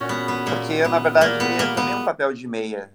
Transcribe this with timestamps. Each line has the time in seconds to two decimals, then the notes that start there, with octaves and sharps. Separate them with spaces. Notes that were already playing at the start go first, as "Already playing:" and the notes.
Already playing: A#2 C#4 F#4
0.09 B3
0.28 B3
0.46 A#2 A#3
0.85 B3
1.21 A#2 A#3
1.40 B3
1.59 A#3
1.77 B3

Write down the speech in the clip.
porque, na verdade, ele é também um papel de meia.